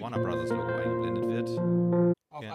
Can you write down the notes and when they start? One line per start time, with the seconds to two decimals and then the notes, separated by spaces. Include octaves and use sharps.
0.16 A#2 C5
0.33 C5
0.50 A#3 A#4
0.69 C5
0.86 A#2
1.22 A#2
1.57 F3
1.92 F3